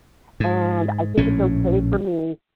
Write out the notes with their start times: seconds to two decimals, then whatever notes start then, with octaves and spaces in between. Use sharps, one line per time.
0.40 G#2
1.17 A#1 A2 C#4